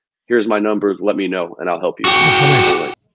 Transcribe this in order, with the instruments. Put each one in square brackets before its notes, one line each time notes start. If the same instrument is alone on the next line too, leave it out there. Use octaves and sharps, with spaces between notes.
[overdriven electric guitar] F#4 G4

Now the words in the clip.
here's my number. Let me know, and I'll help you." Oh, how nice. And I was like